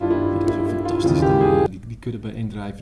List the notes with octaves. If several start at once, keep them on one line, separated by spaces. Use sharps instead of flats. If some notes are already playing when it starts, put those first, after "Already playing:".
Already playing: G2 D#3 E4 F4
E4
E4
E4
F4
D#2 C#3 E3 F4
G4
G#4